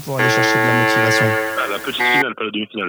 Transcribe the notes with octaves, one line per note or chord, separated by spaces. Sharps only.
A2
B2